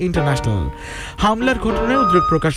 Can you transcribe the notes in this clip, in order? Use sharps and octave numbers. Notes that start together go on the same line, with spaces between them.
D4 A#4 F#5
F#3
A#2 G3 A3
D#6